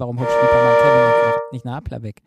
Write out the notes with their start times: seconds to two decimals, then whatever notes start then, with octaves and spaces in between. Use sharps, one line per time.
0.23 A#4 D5